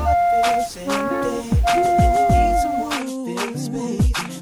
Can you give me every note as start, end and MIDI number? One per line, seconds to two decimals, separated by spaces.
0.05 0.64 77
0.85 1.39 61
1.64 2.82 77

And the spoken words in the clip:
feels empty, and you need someone to fill the space.